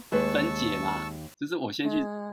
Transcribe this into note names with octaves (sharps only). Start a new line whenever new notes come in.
D#2 G#3 B4 A5 C#6 E6